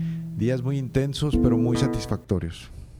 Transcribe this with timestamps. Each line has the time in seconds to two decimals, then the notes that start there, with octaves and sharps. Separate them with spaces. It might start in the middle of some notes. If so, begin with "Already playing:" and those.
Already playing: E3
1.33 D3 B3 E4 A4
1.74 B2